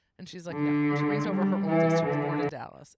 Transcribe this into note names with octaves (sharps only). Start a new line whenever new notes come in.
D3
G3
E3
D3